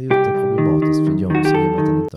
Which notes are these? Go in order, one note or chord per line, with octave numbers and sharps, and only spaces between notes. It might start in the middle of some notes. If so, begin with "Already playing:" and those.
C2 G4
C2
D#3
D#3
F#2
D#3 F#4
G4
F#2 A4
D#3